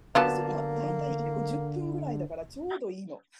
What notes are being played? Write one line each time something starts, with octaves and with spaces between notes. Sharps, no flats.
D3 F#3 A#3 B3 D4 F4 A5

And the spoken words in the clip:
で、それがだいたい1個10分ぐらいだからちょうどいいの。